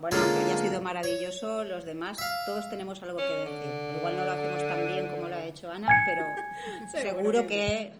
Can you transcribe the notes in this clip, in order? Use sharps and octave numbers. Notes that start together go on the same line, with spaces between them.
D3 G#3 A#3 C#4 F4 A4
C#5
E5 F5
C#4
D3
G#5 G#6 C#7